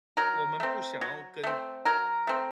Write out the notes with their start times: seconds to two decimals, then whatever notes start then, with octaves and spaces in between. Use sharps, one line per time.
0.17 F#3 A#4
0.60 A3 C4
1.01 F#3
1.44 A3 C4
1.85 F#3 A#4
2.27 A3 C4